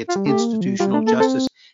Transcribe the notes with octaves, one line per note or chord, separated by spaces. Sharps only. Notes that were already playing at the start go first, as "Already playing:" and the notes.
F4
G3
A3 G4
A#3
A3
F3
G3
G3 F4
A3 D4
A#3 A4
C4 A4